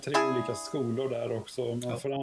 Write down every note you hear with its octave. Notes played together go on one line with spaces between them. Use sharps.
D4 E4 G#4 G#5